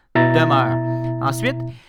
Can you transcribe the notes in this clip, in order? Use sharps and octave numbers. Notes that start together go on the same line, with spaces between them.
B2 E4 E5 A#5 A6